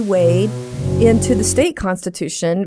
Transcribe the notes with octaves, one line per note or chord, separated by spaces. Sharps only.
B2
F#1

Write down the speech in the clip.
Wade into the state constitution.